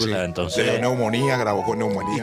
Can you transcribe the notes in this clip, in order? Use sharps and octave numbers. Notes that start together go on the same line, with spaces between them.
F#4 D#5
C#5
B4 D#5
C#5 E5
C#4 D#5 F#5
E5 G#5
E4 G#4 B4
B5
A5
C#4 G#5
F#5 A5
E4 G#4 B4
D#4 G#5 B5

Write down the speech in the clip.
sí. Le dio entonces... neumonía, grabó con Y neumonía.